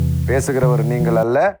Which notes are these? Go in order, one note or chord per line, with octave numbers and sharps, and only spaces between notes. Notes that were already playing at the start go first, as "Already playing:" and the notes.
Already playing: E2 C3 E3
D3
E3